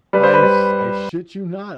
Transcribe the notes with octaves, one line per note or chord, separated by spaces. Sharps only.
G3 B4
C5
B4
G3